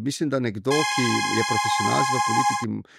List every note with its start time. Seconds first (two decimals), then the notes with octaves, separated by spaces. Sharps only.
0.70 G#5 C6